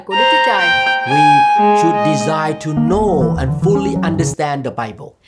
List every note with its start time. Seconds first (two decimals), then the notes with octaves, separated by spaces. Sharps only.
0.12 C5 A#5
0.57 G5
1.08 G#5
1.57 G#3
1.96 D#5
2.77 A#3
2.92 D#1
3.08 F#3
3.21 E3
3.36 D#2
3.48 D3
3.62 E3
3.75 C#4
3.96 F#3
4.08 G2
4.19 C#3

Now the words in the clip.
của Đức Chúa Trời. We should desire to know and fully understand the Bible.